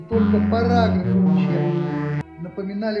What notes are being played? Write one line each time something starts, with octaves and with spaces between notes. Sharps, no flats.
F#2 G#3
F#3
A#2 F#3
D#3
D3
F3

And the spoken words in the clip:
только параграфы учебников напоминали